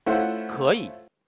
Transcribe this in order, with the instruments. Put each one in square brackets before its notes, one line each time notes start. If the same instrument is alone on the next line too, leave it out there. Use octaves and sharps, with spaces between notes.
[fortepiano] A3 C#4 E4 F4 C5 F#5